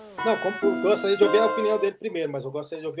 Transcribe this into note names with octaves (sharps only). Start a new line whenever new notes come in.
F#4 B5
B3 E4 F5
D#4 C5